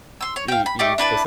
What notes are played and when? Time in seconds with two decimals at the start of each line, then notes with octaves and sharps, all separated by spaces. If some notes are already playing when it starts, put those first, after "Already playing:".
0.21 C6 E6
0.36 C#5
0.48 F5 G5
0.66 B5
0.79 A3 D#4 G4 D5
0.98 D4 E4 B4 A5